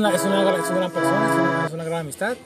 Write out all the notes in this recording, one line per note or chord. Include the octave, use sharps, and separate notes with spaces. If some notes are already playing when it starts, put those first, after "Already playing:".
C#3 E3 E4
C#3 E3 E4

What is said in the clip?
una, es, una, es una gran persona, es una, es una gran amistad.